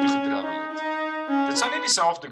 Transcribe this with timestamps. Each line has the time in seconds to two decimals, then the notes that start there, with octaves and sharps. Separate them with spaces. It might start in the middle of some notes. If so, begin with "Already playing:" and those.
Already playing: C#4
0.43 D#4
0.71 D#4
1.28 C#4
1.57 B4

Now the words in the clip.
toe getravel het. Dit sou nie dieselfde